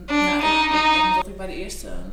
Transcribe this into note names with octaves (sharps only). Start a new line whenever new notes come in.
D4
D#4
D#4